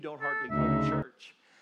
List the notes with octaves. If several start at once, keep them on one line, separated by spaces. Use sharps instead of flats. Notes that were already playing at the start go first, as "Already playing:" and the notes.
A4
D2 C#3 D#4 E5